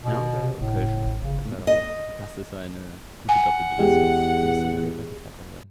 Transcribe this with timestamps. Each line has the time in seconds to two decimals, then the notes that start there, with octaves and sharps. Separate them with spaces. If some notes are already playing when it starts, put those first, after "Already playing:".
0.03 B2
0.39 C3
0.60 F#1 A2
1.05 A1
1.21 G1 C#3
1.67 D#5
3.29 F#5 G#5
3.79 E2 G#3 G4